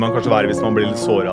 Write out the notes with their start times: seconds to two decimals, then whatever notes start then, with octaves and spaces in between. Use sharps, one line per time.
0.06 F3 C#5
0.25 C#3
0.31 C5
0.44 F2
0.57 C#5
0.64 F2
0.83 A#2
1.02 F3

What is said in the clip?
man kanskje være hvis man blir litt såra